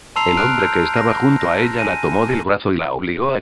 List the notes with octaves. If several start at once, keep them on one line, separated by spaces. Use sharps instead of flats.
A5 A#5 C6 E6 C7 F7
F6 F#6 D7
E6 G6
A#6
A#6
G#5 A#6 D#7